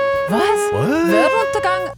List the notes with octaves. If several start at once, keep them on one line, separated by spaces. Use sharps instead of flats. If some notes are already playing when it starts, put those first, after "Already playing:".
Already playing: C#5
G#4
C5
C#5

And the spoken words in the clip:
was? Weltuntergang?